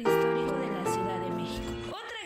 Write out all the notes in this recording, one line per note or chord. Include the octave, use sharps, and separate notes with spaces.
E3 G4 A#4
G3 C4
A#2 A4
A3 C4
A#2